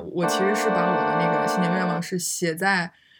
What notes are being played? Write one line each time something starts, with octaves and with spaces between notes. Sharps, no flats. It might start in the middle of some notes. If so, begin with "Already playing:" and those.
A3 A#3 D4 C5 D5 F#5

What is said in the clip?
我其实是把我的那个新年愿望是写在